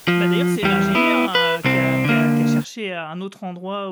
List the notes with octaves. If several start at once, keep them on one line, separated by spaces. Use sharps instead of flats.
F3
E2 G3
B3 E4
B4
C2 C4
D3 A#3